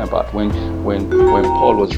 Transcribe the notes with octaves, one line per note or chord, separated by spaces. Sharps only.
F#4
G5
A#5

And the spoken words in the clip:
about when when when Paul was